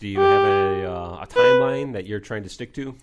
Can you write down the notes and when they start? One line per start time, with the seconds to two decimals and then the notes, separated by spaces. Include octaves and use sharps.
0.17 G4
1.36 B4